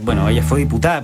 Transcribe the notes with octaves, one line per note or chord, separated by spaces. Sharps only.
D#2